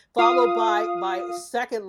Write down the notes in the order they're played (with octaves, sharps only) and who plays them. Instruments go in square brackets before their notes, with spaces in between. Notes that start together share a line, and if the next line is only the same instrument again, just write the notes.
[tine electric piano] F4 [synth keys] F5 D#6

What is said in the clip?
followed by my second